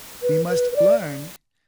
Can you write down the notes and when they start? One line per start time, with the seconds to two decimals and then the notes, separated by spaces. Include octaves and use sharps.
0.23 B4
0.50 B4
0.72 B4
0.76 D5